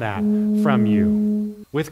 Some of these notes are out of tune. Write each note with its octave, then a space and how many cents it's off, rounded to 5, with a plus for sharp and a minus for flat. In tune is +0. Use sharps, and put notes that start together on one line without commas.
G#3 +25